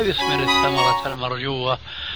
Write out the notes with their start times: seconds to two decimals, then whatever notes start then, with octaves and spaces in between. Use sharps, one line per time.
0.19 C#4 F#4 G#5 B5
0.47 B5 D#6
0.76 A#5 C#6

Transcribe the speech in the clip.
يثمر الثمرة المرجوة